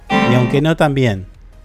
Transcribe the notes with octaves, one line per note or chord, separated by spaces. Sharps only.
D3 G3 A3 C4 G4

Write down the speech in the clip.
y aunque no también,